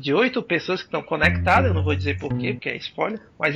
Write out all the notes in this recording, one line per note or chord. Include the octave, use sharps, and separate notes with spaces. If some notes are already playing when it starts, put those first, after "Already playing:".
F2
F#2
B2